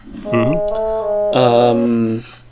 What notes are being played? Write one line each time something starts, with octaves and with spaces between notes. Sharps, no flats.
G#3
A3
G#3
G3
C#4